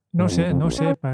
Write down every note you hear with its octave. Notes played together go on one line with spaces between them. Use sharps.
G#2
F2
F2
A#1
C#4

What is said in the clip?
No sé, no sé.